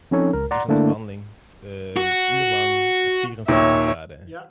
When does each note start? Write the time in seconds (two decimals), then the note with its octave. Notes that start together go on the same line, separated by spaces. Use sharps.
0.11 F3 C4 C#4 D#4 A4 C#5
0.33 C#2 A#4
0.51 D5 F#5 A#5 C6
0.68 D3 A3 A#3 D4 E4
1.97 F#4
3.48 D#2 A#2 D#3 C#5 E5